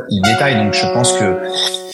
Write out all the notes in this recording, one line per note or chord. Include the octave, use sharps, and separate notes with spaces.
F#3 F5 F#5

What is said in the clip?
détails, donc je pense que